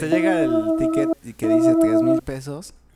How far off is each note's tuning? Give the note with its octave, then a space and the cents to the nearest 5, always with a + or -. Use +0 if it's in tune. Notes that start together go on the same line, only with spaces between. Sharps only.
E4 -30
E4 -15